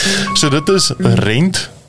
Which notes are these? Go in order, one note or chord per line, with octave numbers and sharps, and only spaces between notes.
G3
C#6
C#6
D#6
F#3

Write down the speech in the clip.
So dit is rent